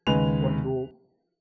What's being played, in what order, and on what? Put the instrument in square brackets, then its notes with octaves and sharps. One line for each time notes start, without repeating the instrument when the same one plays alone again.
[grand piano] D#2 C#3 G#3 B4 G#5 F7